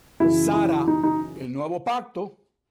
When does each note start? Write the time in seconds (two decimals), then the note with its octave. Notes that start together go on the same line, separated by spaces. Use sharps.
0.20 F#2 C#3 E3 E4
0.53 E4
0.88 D#4
1.03 D#4